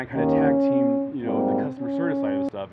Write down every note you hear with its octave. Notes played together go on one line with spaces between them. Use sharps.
D#2 D#3 A#3 C#4
G#2 G3 A#3 C4
C#4